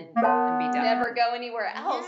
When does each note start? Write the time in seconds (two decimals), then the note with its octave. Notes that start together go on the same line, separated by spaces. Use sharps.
0.16 A#3
0.22 B3 A#4 C#5 F#5 A5 C6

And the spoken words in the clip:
and And be done. never go anywhere else.